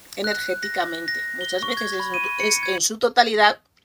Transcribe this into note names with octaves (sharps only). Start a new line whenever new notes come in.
F#6
A#6
A#6
G7
C#6
G#6
B5
D#7
C#7
G#6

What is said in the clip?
energéticamente. Muchas veces es, en su totalidad,